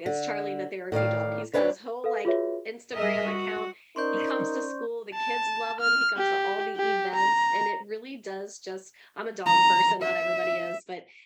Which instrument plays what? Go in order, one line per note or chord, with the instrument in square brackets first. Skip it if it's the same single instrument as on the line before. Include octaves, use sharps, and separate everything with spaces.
[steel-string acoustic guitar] D3
A2 D#3 D5 F5
D#2 D3 C4 D4 B4 C#5
[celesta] A4 B4 F5
F4 F#4 G#4 B4 C#5 E5
[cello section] G3 G#4 A#4 D#5 E5
F#4
[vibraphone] C#4 C5 D5 [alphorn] D#4 [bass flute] A#4 [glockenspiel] C6 C#6 G6
[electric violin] A5
F6
G4
G4
A#5
[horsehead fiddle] A#5
E5